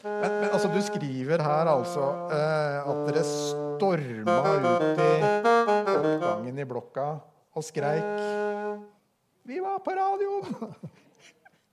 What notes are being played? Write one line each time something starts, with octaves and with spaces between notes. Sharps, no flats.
G#3
F3
D3
F3
G3
F3
D#3
F3
G#3
A#3
G#3
G3
D3
D#3
F3
G#3